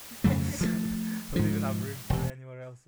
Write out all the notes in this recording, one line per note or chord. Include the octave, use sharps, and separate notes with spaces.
F2 C#3 F#3 A3
F3 F#3 A3
G#2 F3
E1 C3